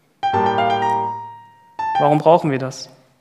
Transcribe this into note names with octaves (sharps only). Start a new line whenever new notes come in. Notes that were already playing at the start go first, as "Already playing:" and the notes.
G5
A2 G3 A#3 A5
G5
F5
G5
A#5
A5
G5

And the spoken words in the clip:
Warum brauchen wir das?